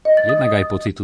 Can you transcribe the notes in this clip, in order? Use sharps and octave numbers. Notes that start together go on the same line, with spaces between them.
D#5
A6
D#6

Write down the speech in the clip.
jednak aj pocitu